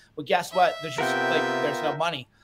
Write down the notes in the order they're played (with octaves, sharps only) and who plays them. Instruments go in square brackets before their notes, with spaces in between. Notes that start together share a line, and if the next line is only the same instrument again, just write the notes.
[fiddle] E5
[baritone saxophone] C3 [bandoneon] B3 F4 [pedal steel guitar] A#4 F#5 G5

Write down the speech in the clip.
Well, guess what? There's just like there's no money.